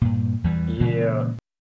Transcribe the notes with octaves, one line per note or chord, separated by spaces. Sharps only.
G2 A#2
E2 E3 G3
A#2 C#3 E3 G#3